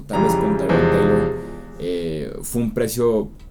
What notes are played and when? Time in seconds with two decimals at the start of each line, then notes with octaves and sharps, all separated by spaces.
0.13 F2 C#3 E3 G3 A#5
0.69 E2 C3 F3 G#3